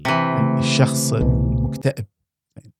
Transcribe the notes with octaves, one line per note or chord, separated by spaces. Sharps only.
C3 E3
C#3 A3
C2 B2